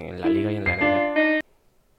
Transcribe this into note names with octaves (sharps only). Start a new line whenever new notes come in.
E4
C7
D4 F4
D#4